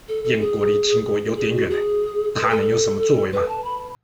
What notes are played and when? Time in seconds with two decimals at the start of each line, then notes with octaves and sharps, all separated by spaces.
0.08 A4
0.24 A4
0.40 G#4
1.37 G#4
1.53 F#4
1.70 G#4
2.35 A4
2.42 B4
2.50 A4
3.32 B4
3.49 A5
3.64 B5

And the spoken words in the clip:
燕国离秦国有点远呢，他能有什么作为吗？